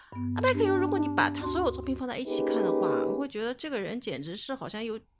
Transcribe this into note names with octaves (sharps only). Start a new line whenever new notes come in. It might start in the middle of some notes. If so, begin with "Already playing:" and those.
G2 B3
D4 G4
D2 F#4 C6
A#3 C#4 D#4 G4 G#4 B4